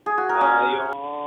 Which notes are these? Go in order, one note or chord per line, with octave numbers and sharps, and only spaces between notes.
G#4
F#4
A#4
C#4